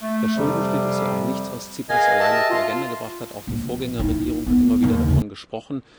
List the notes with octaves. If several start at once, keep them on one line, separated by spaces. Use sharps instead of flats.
A3
F2 C3 F3 G3
G#4 A#4 B4 D#5 F5 G#5
G4 A#4 D#5 E5 A5
F4
A#1
D#4 E4
B3
D#2 D#3
C#3 E3